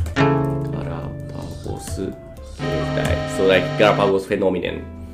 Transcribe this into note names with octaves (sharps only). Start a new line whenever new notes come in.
C#3 E3 A3
D3 C4 D#5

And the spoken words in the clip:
ガラパゴス携帯。So like Galapagos phenomenon.